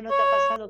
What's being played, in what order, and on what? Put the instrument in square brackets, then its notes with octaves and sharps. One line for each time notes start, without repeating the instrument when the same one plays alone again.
[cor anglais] C#5